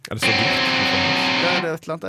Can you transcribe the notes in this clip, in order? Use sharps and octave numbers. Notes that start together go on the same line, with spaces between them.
F#3 C4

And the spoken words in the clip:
Er det så dyrt? Fy faen, ass. Ja, eller et eller annet.